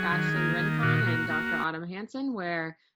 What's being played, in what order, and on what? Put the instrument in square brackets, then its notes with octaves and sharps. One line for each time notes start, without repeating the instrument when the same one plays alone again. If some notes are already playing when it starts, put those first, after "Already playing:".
Already playing: [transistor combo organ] F#3 G#4
D#3
A#3
D#3
A#2 F#4
A#3
A#3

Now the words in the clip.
Ashley Rincon and Dr. Autumn Hanson, where